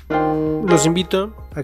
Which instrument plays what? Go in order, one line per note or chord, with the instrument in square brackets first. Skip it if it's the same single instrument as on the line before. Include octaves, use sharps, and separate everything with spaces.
[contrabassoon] D#3 [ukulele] D4 F4 C5 G5
[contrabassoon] F3 [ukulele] F4 G#4 D#5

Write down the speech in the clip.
los invito a